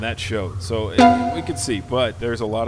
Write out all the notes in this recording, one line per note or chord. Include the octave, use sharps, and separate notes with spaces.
B3 F5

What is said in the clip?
that showed. So it, it- we could see, but there's a lot